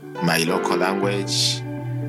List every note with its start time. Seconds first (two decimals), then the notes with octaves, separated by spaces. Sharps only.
0.15 B4 A5
0.47 G3 A3 B3 C#4 F4 B4